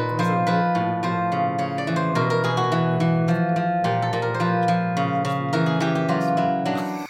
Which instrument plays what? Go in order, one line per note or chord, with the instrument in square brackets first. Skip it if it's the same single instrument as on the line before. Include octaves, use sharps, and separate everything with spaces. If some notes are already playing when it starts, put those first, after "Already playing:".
Already playing: [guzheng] A#2 D#4 B4
F3 C5
F3 B4
A2
F3 C5
C#3
C#3 C#5
D5
E3
C5
B2 A#4
A#4
B2 G#4
F#4
E3
E3
F3
F3
A#2 G4
A4
A#2
A#4
C5
F3 B4
F3
C#3
C#3
E3 A#4
G#4
E3 G4
G4
F#3 F4
F#3 E4
F#3 D4